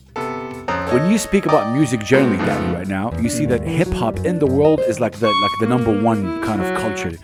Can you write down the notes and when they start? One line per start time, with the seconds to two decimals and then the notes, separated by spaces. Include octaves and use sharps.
0.16 C3 B3 A4
0.68 F2 C4 C#4 A#5 D#6
0.87 A4 C#5 D#5
1.49 D5 D#5 G5 A#5 D6 D#6
2.13 A2 G#3 B3 C4 F#4
2.39 F2 G#2 C#3 F3 A3 B3
3.11 E2
3.24 D4
3.45 D#2
3.67 E3
3.86 F#3
4.01 G3
4.14 F#2
4.26 D4
4.45 F#2
4.65 D#5
4.78 C5
4.94 D#3
5.24 C#6
5.63 A#3
6.24 E4
6.56 F#3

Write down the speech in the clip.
when you speak about music generally, Danny, right now, you see that mm-hmm. hip hop in the world is like the like the number one kind of culture.